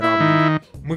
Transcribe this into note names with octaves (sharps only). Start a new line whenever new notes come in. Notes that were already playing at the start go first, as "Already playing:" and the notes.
Already playing: E4
D#3